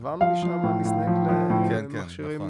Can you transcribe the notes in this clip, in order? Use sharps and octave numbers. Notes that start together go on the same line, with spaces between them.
F3 F5
F3
A2
A2
F3
F3
A2